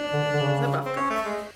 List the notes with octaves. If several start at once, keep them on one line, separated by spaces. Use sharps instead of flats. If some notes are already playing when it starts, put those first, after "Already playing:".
Already playing: D4
D3
D3
C#3
C4
C#4
A3
G#3